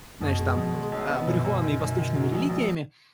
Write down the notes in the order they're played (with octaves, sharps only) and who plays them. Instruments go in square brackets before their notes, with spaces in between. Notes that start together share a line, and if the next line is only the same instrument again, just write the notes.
[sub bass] F#2 [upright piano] B2
[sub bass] F#2 [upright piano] G#3
[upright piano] B2 [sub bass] F3
[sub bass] D#3 [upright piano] G#3
[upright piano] B1
B3
[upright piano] F#2 [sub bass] B2
[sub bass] A#2
[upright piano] F#2 [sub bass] B2
[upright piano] D#3
[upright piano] F#2 [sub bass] B2
[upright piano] D#3
F#3
[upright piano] A#1 [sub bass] F3
[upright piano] A#1